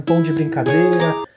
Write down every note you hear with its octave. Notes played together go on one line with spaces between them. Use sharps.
E4
G#4 C#5 G#5
A#5 D6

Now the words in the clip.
tom de brincadeira,